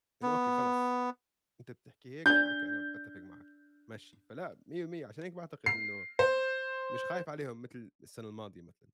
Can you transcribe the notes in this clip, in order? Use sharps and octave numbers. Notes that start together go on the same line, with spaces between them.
B3
D4 D5 G6
C7
C5